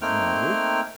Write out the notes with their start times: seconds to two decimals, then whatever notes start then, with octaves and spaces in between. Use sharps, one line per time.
0.02 A3 A#3 C4 D#4 G5 F6